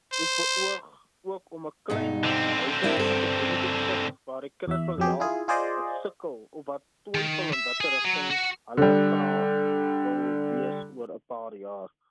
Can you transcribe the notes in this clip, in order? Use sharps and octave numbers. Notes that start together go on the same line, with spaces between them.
C5
G2 B2 D#4
D3 C4
A#3 D4 E4
G2 A4
E2 E5
F2 F#3 G4 G#4
E4 F4 G#4
F4 G#4 C5 D5 D#5
D#3
E5
G#4
F#3
F#4
D3 G3